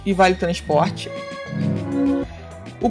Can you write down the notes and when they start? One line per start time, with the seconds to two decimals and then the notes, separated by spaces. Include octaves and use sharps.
0.10 A#6
0.59 A2 E3
0.98 C#5 G#6 C7
1.43 G#2 C#3 E3 F#3 G#3
1.76 C#4 F4 B4